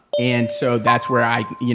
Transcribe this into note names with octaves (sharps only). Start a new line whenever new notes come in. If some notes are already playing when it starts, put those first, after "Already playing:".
D5
C6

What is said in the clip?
and so that's where I, you